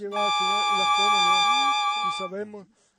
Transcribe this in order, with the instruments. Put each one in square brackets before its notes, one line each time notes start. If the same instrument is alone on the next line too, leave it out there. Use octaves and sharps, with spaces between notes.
[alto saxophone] G#5 [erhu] D6